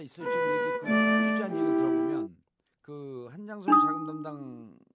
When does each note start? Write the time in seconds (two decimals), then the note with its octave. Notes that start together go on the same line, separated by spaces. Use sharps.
0.23 B4
0.84 A3 D5
1.48 E4 G4
3.68 D4 D#4 D#6